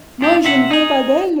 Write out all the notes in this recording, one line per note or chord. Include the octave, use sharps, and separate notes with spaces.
A#2 D4 G4
C3 E5 F#5
D#4 G#4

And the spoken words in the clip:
Moi, je ne veux pas d'elles.